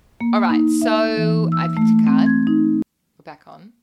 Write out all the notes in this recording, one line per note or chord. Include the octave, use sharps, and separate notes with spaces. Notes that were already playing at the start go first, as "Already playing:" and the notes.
A#3
D#4
E5
E3
E6
A3
C4
G#6
D#4